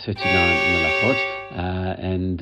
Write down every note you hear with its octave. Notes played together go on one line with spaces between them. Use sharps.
G4 C#5